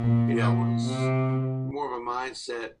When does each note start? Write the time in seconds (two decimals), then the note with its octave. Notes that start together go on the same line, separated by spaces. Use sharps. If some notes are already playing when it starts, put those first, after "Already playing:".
Already playing: A#2
0.33 A#2
0.85 C3